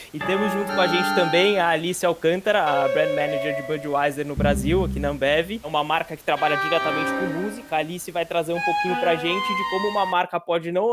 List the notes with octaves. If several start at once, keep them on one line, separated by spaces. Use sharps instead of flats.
G3 G#3 E4 G#4 C#5 D5 A5
D4 A4 G5 F6
C5 C#5
E5
C2 C3 G3 G#3
G4 G5
G2 A#2 C4 C#4 D#4
G#5
B3
C6
A#5